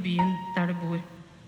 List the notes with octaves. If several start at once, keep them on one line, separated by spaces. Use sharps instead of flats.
A#5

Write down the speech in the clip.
byen der du bor.